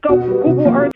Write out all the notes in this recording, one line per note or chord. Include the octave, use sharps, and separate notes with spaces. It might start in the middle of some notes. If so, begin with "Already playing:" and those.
B2 F#4
G3 B3
C3
F3 A#3